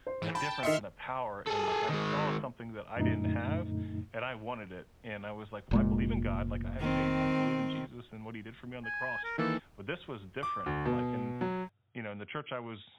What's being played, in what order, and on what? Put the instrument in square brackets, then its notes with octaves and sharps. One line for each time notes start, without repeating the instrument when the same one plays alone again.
[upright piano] C5
[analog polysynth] G#2 E3
[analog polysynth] G5 A5 [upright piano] B5
[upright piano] D#3 D#5 C#7 [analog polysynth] E5 C6 F6
[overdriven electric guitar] G#4 A4
D#3 G#3
[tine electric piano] F#2 A#2 D3 A3 D#4
[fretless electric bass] F1 A#2 G#3
[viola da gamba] D#3 C4
[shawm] G#5
A#4
[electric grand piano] D#3 E3 A#3 [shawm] A4
[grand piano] D6
D2
B2
F#3